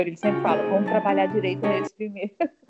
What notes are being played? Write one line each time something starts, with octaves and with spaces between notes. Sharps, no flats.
C#3 F4 F#4 G5
A3 C4 D#4 G#4
F#3 A5
D4
C3
D4 D#4 G4 G#4 C#5 D#5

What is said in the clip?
ele sempre fala, vamos trabalhar direito nesse primeiro.